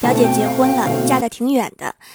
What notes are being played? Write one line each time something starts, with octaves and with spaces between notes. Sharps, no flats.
B2 A3 C4 A5
G5
F5
G5
B2 A3 C4 F5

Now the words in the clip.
表姐结婚了，嫁的挺远的，